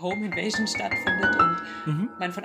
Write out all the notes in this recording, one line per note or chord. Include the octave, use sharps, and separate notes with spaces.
C7
C7
A6
C#7
C7
G#6
F#6
E6